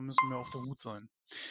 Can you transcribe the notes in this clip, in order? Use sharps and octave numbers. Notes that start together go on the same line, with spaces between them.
C6